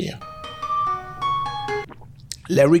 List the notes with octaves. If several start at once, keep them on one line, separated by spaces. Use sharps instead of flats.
D#5
D#5
D6
F#4
C#6
G#5
G#4